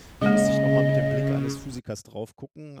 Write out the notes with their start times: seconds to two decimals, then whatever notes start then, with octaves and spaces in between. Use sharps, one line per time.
0.21 C#3 G#3 A#3 D#5